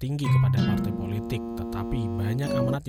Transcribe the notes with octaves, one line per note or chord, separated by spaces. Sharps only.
C3 B5
A#2 E3 F#3 G#3
G1 E4 C#5